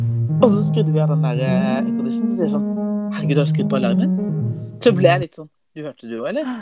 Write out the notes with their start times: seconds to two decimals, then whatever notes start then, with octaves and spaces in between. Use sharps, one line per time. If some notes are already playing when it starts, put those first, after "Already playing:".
Already playing: A#2
0.29 D#3
0.40 G#3
0.52 D#3
1.35 C#3
1.47 F#3
1.59 G#3
1.70 A#3
2.41 G#3
2.76 G#3
3.23 D#3
3.35 D#3
3.48 D#3
3.59 G#3
3.70 G#3
3.82 F#3
4.18 G#3
4.29 D#3
4.41 A#2
4.88 C#3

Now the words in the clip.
Og så skrudde vi av den der eh, aircondition, så sier jeg sånn Herregud, har du skrudd på alarmen? Så ble jeg litt sånn Du hørte du òg, eller?